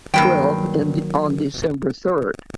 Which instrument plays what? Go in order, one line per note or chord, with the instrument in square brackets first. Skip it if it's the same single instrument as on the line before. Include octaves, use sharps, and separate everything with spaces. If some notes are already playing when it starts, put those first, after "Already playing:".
[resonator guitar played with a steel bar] G2 E3 G5 [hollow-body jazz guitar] D#3 F#3 A#3